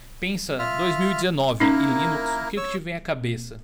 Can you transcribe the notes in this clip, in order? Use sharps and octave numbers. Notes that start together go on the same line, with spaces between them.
F4 E5 F6
A#3 C#4 D#4 E4 A#4
C#5 E6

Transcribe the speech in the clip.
pensa 2019 e Linux, o que, que te vem à cabeça?